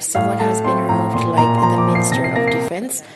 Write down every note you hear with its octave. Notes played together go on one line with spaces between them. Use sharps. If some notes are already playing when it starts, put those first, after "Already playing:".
A2 F5
A3 A5
C4 C6
A2 A#5
A#2 C6
A#2 A#5
C6
F3 A#5
D6
F3
C7
C3 A#6
C7
A#3 A#6
C7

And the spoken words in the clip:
someone has been removed like the Minister of Defense.